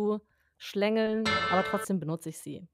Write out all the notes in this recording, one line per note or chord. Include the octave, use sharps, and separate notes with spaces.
A3 D5 E6 A6 C7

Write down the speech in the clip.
durchzuschlängeln, aber trotzdem benutze ich sie.